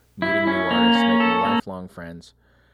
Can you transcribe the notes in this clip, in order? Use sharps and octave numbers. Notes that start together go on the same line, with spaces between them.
E4
C#4
A#3
C#4
A4
A#3